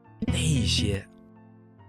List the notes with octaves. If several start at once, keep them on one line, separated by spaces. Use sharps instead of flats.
A3
E2 B2 B3
B3
B3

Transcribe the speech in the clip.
那些